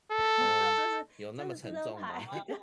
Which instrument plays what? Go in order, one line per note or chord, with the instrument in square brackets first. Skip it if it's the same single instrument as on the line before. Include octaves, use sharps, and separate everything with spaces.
[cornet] A4